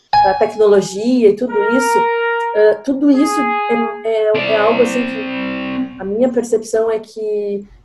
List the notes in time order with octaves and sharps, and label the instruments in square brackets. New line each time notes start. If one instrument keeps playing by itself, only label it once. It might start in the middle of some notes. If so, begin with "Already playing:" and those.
[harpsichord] G#5
[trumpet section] A#4
G#4
[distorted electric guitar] C4 D5